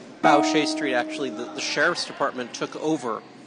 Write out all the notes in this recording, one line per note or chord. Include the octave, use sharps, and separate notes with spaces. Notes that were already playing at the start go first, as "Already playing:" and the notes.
D#4 E5 F#5 G5